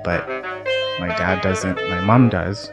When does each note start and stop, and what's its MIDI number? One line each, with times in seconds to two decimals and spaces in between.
0.10 0.20 40
0.27 0.37 48
0.43 0.57 54
0.66 0.97 72
1.07 1.20 57
1.27 1.44 56
1.47 1.56 57
1.60 1.70 47
1.76 2.07 69
2.11 2.30 44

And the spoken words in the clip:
but my dad doesn't. My mom does.